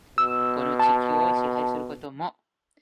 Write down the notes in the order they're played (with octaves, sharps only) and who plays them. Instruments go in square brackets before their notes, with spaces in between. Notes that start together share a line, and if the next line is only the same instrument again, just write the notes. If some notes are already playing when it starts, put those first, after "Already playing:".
[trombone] B2 [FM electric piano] E6
[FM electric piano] A5